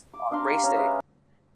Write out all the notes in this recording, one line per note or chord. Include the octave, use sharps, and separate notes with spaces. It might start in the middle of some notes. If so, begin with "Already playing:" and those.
D6
D4 F5 A#5 C6
G4 F5 C#6
C#4 A#5
G#3 B4 E5